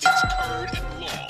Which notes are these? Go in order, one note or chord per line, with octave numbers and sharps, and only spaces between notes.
F#5 F6